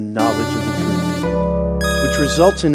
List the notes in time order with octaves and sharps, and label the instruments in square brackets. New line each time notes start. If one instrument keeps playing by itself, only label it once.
[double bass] F#2 C3 [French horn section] F#3 G4 [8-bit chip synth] D4
[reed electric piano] F3 [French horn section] G#3
[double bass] C#2 [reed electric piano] F3 B4 [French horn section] D5
[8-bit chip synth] D#6 G#6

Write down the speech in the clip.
knowledge of the truth. which results in